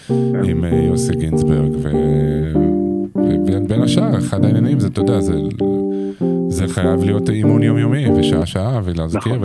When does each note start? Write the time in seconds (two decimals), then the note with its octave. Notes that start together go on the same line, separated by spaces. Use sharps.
0.09 C3 A#3 G4
0.72 C3 A#3 G4
1.32 D3 A#3 G4
1.93 D3 A#3 G4
2.55 G3 D4 F4
3.16 G3 D4 F4
3.76 C3 F3 A#3 D4
4.38 C3 F3 A#3 D4
4.99 G3 D4 G4
5.60 G3 D4 G4
6.21 F3 C4 G4
6.82 F3 C4 G4
7.43 D3 A#3 D4 G4
8.05 D3 A#3 D4 G4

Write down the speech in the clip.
עם אה, יוסי גינצברג, ובין השאר, אחד העניינים זה, אתה יודע, זה... זה חייב להיות אימון יומיומי, ושעה שעה, ולהזכיר, נכון.